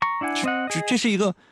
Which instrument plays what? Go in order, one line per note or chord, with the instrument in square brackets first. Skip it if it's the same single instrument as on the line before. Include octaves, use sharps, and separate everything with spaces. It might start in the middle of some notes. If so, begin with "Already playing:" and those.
[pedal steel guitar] A#5 C#6
D4 E4 F#5 G#5
C4 D#5 F#5
G#4 D#5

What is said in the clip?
就就这是一个。